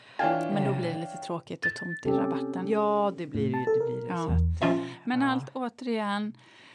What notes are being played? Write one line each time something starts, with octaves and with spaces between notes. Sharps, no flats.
E3 D4 F4 C#5 G5 G#5
A6
C3 C#4 G4 A4
A2
A5
A4
A#4
E2
F3 C#4 F4 C#5 D#5 E5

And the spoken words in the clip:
Men då eh. blir det lite tråkigt och tomt i rabatten. Ja det blir det ju. Det blir det, ja. så att, eh, Men ja. allt återigen